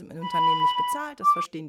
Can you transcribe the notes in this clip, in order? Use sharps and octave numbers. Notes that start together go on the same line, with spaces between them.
B5
D6